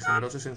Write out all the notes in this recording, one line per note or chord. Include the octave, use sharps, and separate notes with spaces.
G#4 A#4 F#5